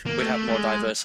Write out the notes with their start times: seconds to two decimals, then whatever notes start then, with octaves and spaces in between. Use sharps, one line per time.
0.06 A#3
0.19 A3
0.48 G#3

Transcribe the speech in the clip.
we'd have more diverse